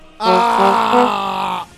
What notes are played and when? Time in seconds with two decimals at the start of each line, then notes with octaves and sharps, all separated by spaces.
0.26 F#3
0.59 G3
0.92 B3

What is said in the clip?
Ah!